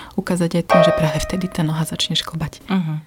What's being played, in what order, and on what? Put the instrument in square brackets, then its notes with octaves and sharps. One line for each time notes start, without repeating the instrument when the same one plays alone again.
[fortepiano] D#5 E5 G5 C#6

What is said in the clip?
ukázať aj tým, že práve vtedy tá noha začne šklbať. Uh-huh.